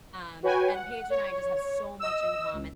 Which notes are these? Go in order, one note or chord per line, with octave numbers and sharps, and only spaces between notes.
F#4 B4 C#5 G5 G#5
F#5
C#5
D#5 E6
C#2